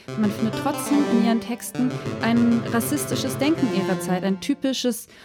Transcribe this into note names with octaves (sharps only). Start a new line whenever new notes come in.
C3
A2
C3
D4
C4
A3
G3
D3
C3
A2
C3
A2
C3
A2
C3
C3
A2
C3
C3
F3